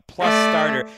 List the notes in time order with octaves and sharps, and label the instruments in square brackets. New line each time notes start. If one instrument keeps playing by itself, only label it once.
[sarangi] A3 [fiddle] D5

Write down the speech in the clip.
plus starter.